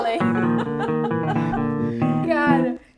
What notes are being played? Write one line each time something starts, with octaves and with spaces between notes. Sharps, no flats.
A#2 E3 F#3
F#3
D#3 F3 A#3
D#3
D3 A#3
D#3 A#3
A#2 E3
D#3
A#2 D3 E3
D3 A#3
A#2
D#3 B3
E4
E3 B3